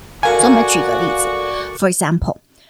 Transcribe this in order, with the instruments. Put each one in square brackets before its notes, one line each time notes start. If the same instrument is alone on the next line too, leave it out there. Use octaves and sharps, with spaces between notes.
[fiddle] F#4 [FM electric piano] A4 A#4 F5 [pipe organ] D5 C#6 [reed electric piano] G#5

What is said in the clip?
所以，我们举个例子，For example,